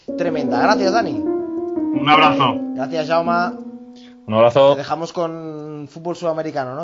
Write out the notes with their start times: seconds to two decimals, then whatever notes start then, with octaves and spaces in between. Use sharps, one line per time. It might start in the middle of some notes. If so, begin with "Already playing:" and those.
0.08 C#4
0.27 C4
0.40 B3
0.47 C#4
0.52 C4
0.65 B3
0.73 C4
0.83 F4
0.92 E4
1.01 D4
1.13 D#4
1.26 F4
1.39 E4
1.57 F4
1.76 D#4
1.94 D4
2.13 C#4
2.25 C#4
2.37 C4
3.25 A#3
3.42 B3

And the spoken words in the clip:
tremenda. Gracias, Dani. Un abrazo. Gracias, Jauma. Un abrazo. Te dejamos con fútbol sudamericano, ¿no?